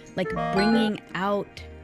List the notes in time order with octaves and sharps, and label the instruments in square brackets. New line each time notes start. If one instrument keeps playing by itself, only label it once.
[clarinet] A4
[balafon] E3 [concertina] A#3 [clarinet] D#5
[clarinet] F4 [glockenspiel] G#5 F#6
[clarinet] C4 [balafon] A4 B4 D5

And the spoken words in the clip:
like bringing out